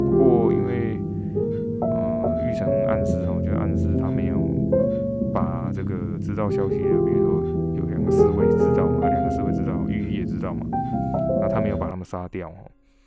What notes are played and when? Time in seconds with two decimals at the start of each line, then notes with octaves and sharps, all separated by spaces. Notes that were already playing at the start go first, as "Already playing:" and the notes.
Already playing: C#2 C3 F4
0.12 E3 G4
0.25 F4
0.34 C#2 G4
0.54 G2
0.76 G#1
0.96 E3
1.18 G#1
1.35 G#4
1.39 A#2 A#4
1.61 A#2
1.82 A#1 E5
2.02 A#1
2.24 E2 E5
2.45 E1
2.66 C#3 C#5
2.87 E1
3.08 F2
3.29 F1
3.51 E3
3.72 F1
3.94 C3
4.14 C#2
4.35 E3
4.57 C#2
4.72 C5
4.78 A#2 C#5
5.00 A#2
5.21 C2
5.42 C2
5.63 G2
5.84 G#1
6.05 E3
6.27 G#1
6.47 C3 G4
6.69 C#2 G#4
6.82 G4
6.90 E3 F4
7.12 C#2 G4
7.32 E2
7.54 E3
7.76 C#3
7.97 E1
8.07 G4
8.18 E2 G#4
8.39 E1 A#4
8.55 A#4
8.60 C3 G#4
8.81 E1
9.02 C3 F5
9.24 C#2
9.45 E3
9.67 C#2
9.87 G#2
10.08 A#1
10.30 E3
10.51 A#1
10.72 C3 G5
10.93 C2 F5
11.14 E3 E5
11.29 C5
11.35 C2 C#5
11.57 E2